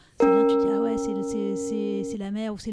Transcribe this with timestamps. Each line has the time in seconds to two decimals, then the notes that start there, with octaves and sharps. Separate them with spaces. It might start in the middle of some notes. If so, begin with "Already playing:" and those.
0.20 C#4 A#4